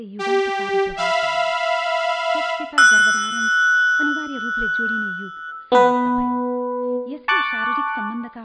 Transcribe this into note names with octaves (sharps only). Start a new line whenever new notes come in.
G4
E5 F5 B5
E6 F#6
B3 B4
A5 C#6 D6 F#6